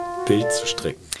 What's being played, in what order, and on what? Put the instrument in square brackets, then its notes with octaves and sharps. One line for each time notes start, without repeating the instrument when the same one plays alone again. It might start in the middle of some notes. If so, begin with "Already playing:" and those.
Already playing: [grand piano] F4
[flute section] F#4
A4 D5
A#4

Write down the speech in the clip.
Bild zu strecken.